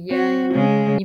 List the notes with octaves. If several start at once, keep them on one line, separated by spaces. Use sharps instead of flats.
C4 F#4
C#3 G#3